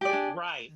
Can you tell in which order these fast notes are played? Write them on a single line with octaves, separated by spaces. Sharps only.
G4 D5 G#4 D4